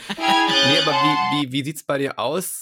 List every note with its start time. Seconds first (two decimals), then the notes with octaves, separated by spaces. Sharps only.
0.18 E4 G#4 G5 B5 F6 G#6
0.49 C#4 D#6 F#6 G6 A6
0.91 F#5 A5 C6